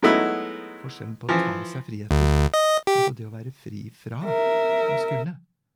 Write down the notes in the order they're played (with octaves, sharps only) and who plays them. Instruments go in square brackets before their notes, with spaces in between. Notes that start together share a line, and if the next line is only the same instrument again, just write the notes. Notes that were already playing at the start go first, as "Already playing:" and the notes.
[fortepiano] F#3 G#3 A3 B3 D#4 E4
E3 F3
[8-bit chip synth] D2
D#5
G4
[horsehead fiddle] A#4 E5